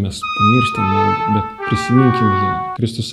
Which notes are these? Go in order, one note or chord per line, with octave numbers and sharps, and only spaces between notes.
D#6
A4
G4
F#4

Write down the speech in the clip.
mes pamirštam maldą, bet prisiminkim ją. Kristus